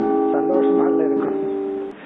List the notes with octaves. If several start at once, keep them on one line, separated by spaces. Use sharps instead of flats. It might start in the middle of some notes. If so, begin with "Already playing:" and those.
Already playing: A3 C#4 E4 G#4 G5
A3 C#4 E4 G#4
A3 D4 G4